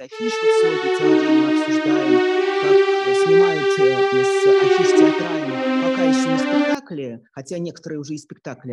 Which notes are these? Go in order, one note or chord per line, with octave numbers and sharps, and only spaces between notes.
A4
F#4
D#4
D#4
F#4
G4
F#4
D#4
C4
D4